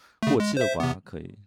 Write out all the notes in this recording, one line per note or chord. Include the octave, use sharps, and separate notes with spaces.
C#3 A3
G#3
C5 E5
C3 B3